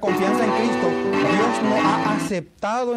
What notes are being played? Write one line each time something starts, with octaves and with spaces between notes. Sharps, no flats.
G2 F#4
A2
G2 B3
B2
A2 B3
B3
G4
G3
F#2
G2 D5
B2
A2 G3
B2 C4
G2
E3
A2
F#2 E3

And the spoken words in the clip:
confianza en Cristo, Dios nos ha aceptado